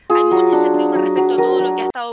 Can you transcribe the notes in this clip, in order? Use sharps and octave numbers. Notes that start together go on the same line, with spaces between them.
F4 G#4
F#3
D4
D4
F#3
F#3
F#3 A#4
F#3